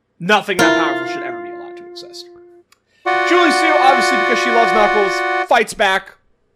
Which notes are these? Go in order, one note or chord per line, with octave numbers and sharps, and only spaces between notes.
E4 F4 A#4
F4 F#4 D5 F#5